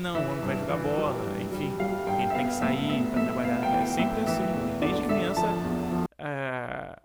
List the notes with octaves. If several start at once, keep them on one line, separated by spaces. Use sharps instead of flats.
E3 E5
G2
E3
G3
G2
G3
G3 F5
G2 G5
E5
B3 F5
A2 E5
B3 E5
A2 E5
B3 F5
G5
E3
G5
A2 E5
E3 E5
E2
D3 D5
D3 E5
F3 A5
E2
F3